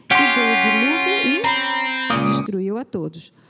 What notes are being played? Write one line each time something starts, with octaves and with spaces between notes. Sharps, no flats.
C#4 F4 G4 F#5 C6
C4 A#5 B5
C#2 A#2 A#3 D#6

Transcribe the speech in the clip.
e veio o dilúvio e destruiu a todos.